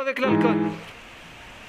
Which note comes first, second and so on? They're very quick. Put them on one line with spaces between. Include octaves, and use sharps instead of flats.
G#3 G#2 E3